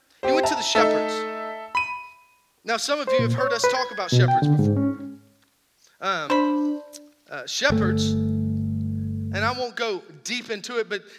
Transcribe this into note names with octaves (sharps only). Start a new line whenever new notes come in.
C4 G4 C5
E5 A5 A#5
A3 D#4 A4 E5
B5 D#7
C5
A#2
C#5
B4
G#6
B2
G5
D3
G#2
C#4
D4 C5 B5
G1 A3